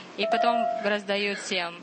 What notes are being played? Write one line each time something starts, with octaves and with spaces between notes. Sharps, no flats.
E5
F5
E5